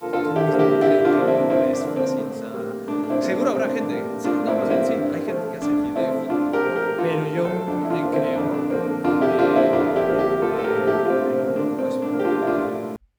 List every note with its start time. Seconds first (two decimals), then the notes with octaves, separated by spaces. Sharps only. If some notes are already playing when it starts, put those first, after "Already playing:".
Already playing: G2 D3 F3 A#3 F4 A4
0.13 G2 F4 A4
0.36 E4 G4
0.47 D3 F3 A#3
0.59 E4 G4
0.81 G2 E4 G4
1.05 D4 F4
1.16 D3 F3 A#3
1.28 C4 E4
1.50 G2 C4 E4
1.73 D4
1.84 D3 F3 A#3
1.96 C4
2.18 A2
2.54 G3 A#3
2.88 A2 D4
3.03 D4
3.10 C4 E4
3.22 G3 A#3
3.34 D4
3.56 A2 C4
3.79 D4
3.90 G3 A#3
4.24 A2 D4 F4
4.47 C4 E4
4.59 G3 A#3
4.70 C4 E4
4.94 G2
5.27 F3 A3
5.62 G2 D4
5.96 F3 A3 C4 E4
6.30 G2 D4 F4
6.53 G4 A#4
6.64 F3 A3
6.76 G4 A#4
6.98 G2 F4 A4
7.33 F3 A3
7.45 A4 C5
7.67 F2 D4
7.85 E4
7.90 D4 F4
8.02 D3 F3 A#3
8.13 C4 E4
8.36 F2 D4
8.54 D4
8.70 D3 F3 A#3 C4
9.04 F2 D4 F4
9.21 E4 G4
9.39 D3 F3 A#3 D4 F4
9.56 C4 E4
9.73 F2 D4 F4
9.96 E4 G4
10.08 D3 F3 A#3
10.18 E4 G4
10.42 A2 F4 A4
10.58 A4
10.64 G4 A#4
10.76 F3 A#3
10.87 E4 G4
11.05 F4
11.10 A2 C4 E4
11.33 C4
11.45 F3 A#3
11.56 D4
11.79 A2 C4
12.02 D4
12.13 F3 A#3
12.19 G4
12.25 D4 F4
12.42 E4
12.47 A2 D4 F4